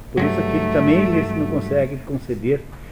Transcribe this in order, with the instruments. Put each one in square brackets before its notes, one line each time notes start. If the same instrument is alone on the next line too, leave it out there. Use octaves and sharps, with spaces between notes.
[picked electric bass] G2 F#3 [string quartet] A3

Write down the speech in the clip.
Por isso é que ele também nesse, não consegue conceder